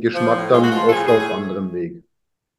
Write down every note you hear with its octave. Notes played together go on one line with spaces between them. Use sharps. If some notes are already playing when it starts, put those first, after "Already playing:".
F3
A2
G#3 F4
F#4
F3 F4
A4
A2 G#4
G#4
A3
G#4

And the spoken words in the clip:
Geschmack dann oft auf anderem Weg.